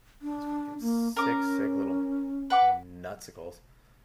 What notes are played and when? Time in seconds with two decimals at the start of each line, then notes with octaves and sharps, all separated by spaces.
0.22 D4
0.81 A#3
1.17 C#4 A#4 D6
2.50 B4 F#5 D6